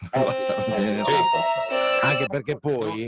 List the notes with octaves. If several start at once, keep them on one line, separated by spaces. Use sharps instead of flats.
C4
A#5
E5
C4 D5 E6